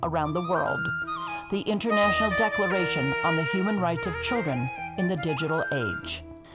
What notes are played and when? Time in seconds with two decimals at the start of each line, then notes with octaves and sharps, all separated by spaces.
0.24 D6
0.34 D6
0.45 D#6
0.55 G6
0.66 F6
1.07 D#6
1.17 C6
1.27 G#5
1.89 D#5
2.30 D5
2.51 D5
2.71 A#4
3.95 A#4
4.05 G#4
4.14 A#4
4.26 A#4
4.36 C5
4.49 G5
4.57 G#5
4.76 G5
4.97 D5
5.17 F5
5.28 G#5
5.38 F6
5.48 F6
5.58 G6
5.80 F6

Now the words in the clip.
around the world the International Declaration on the Human Rights of Children in the Digital Age.